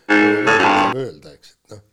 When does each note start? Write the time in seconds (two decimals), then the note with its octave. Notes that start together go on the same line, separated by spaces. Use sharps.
0.09 G#2
0.47 A2
0.59 F#2
0.64 G2